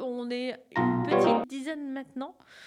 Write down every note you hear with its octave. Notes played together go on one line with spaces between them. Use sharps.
B1 F4 A#5
G3 B3 F4 C#5
A#3 C4 D#4